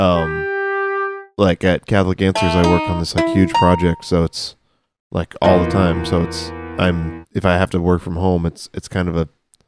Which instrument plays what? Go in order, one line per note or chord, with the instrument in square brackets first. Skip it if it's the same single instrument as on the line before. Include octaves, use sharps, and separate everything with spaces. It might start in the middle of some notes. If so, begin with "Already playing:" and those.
[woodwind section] G4
[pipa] A3
D#4
E4
A#5
[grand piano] E2 A#3 B4 [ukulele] F4 D#5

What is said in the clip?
Um like at Catholic Answers I work on this like huge project so it's like all the time. So it's I'm if I have to work from home it's it's kind of a